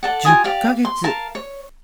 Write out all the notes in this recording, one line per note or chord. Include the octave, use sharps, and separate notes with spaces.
A4 D5 F#5
F4 G4 G#5 D#6
G4 D5 F5
C6
A#4 F5 A5
C#5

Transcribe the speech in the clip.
10ヶ月、